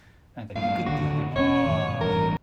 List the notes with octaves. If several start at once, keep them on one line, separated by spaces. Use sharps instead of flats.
G2 A#2 F5
D1 D#2 D3 F#4
E1 C#4 C#5
F#2 D#3
B2
A1 G2 A#4